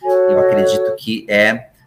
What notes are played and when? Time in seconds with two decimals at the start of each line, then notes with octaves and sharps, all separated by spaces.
0.03 F#4 A4 C#5 G#5
0.34 D#5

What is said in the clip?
e eu acredito que é